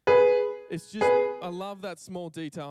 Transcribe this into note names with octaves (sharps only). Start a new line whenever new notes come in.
G#4 B4
G#4 B4